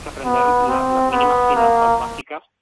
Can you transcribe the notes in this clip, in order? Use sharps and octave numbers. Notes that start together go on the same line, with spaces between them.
B3
C4
B3
A#3